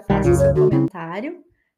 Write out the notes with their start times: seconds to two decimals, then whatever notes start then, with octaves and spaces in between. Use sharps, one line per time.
0.10 B1 D#3 G3
0.24 C#2 F#2 C#3 F4
0.39 C#5
0.55 D3 F#4
0.72 C#3 C4 E4